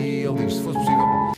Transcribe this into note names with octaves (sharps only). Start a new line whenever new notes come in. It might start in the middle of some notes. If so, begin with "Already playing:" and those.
Already playing: C#3 F#3 A3
C#3 F#3 A3
C#3 G#3 G#5
A5
B5
A5